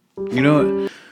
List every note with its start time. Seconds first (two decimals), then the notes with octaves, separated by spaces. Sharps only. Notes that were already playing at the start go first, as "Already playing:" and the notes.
0.17 G3
0.38 C#4
0.58 G3